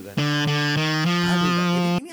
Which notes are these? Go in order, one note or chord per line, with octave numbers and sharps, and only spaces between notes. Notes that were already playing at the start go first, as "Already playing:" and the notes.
D3
D3
D#3
F3